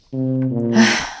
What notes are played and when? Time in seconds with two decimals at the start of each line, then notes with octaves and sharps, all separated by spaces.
0.13 C3
0.51 A#2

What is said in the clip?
唉，